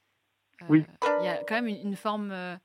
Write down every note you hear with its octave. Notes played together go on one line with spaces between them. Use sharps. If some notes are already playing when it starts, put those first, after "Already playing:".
D4 A#4 B4 B5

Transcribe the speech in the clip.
Euh, oui. Il y a quand même une, forme,